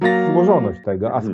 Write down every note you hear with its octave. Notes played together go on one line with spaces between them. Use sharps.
F#3 A#3 F5 A6 A#6